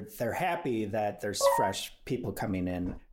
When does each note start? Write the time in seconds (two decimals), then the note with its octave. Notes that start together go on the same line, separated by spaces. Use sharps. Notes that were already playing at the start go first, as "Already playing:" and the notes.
1.41 C#5
1.46 B5
1.52 A#5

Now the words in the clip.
they're happy that there's fresh people coming in.